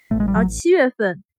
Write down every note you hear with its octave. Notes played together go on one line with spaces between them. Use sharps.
A1 A2 A3
G#3
G3
F#3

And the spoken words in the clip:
然后七月份